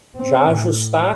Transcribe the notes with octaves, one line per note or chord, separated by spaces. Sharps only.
C4
A2